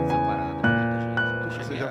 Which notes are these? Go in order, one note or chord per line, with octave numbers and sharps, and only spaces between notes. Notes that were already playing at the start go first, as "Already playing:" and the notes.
Already playing: E2 C#3 E3 G#5
G#5
A#2 F#6
F#6